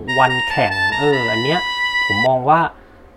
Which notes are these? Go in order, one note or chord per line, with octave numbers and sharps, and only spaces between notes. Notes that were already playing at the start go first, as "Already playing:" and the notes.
A#5
A#5
A5
A5
A#5
B5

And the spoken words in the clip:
วันแข่งเอออันเนี้ยผมมองว่า